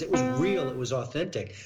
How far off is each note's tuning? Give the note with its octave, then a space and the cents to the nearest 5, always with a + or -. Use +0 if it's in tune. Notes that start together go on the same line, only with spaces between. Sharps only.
C4 -45